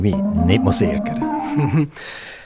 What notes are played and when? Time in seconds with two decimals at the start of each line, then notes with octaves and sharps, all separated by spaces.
0.13 G3
0.25 G#3
0.37 A#3
0.49 C4
0.67 A#3
0.81 G3
0.86 G#3
1.04 A#3
1.22 D#4
1.31 D4
1.39 C4
1.49 D4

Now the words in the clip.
mich nicht ärgern muss.